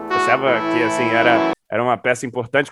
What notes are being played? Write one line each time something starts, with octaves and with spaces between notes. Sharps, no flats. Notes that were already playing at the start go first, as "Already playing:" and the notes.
Already playing: E2 E3 A3
F#4
A2 E3 A3 E4
F#2 E3 A3